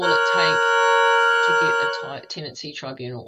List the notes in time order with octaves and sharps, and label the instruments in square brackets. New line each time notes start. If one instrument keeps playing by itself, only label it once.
[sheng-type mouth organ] A#4 C#5 F#6